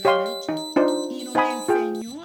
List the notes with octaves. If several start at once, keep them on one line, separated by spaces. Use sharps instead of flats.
G4 C#5 D#5 F5 C6
D#4
D4 D#4 F4 C5
D#4 C5 F#5 G#5 B5 D#6
F4 G#4 G5